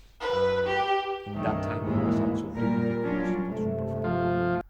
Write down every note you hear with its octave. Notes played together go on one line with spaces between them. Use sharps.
B4
G4
C2 G2 D#3 A3
G#1 D#2 A2 E3 G#3 A#3
A#2 G3 A#4
F#3 C#4 D4 F4
G2 C3 A3
F3